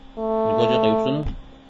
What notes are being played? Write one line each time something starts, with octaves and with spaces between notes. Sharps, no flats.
A3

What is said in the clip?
جاي يبسنو